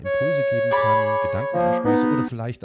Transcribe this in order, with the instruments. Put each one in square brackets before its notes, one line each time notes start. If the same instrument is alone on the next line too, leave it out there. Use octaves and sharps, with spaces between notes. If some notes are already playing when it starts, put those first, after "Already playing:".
[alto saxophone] C#5
[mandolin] G#4 D5 B5
[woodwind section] F3 A#3
B3 D#4